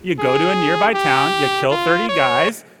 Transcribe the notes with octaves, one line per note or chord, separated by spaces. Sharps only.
G#4
G4
F4
C#5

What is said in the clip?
You go to a nearby town, you kill 30 guys,